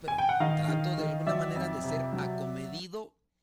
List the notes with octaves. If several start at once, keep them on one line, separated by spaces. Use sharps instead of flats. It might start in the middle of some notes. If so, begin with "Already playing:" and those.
G#5
G5
F#5
D#3 D#5 F5
D#3
D#3
F#3 D5 E5
F2
C3
F#3